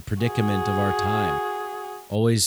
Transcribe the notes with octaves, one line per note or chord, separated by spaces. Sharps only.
F#4 G#4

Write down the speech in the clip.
predicament of our time. Always